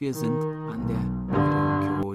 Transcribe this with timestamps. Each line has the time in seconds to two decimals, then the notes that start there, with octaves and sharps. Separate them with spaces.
0.13 D#3
0.74 B1
1.29 G2 D3